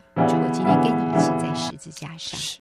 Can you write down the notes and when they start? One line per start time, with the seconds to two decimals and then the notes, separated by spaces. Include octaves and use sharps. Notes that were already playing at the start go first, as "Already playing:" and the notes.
0.16 C#3 E3 G3 B3 E4
0.65 C#3 E3 G3 B3 E4
1.13 C#3 E3 G3 B3 E4